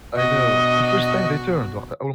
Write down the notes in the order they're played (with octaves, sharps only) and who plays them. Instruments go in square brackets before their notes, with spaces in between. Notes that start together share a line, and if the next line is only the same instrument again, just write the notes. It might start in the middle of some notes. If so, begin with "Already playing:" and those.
[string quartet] B2 D4 F#4 [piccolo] D#5